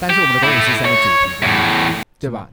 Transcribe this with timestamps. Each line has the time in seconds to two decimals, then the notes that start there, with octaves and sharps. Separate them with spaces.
0.10 G4
0.43 A3 E4
0.85 C#5
1.43 E2 A2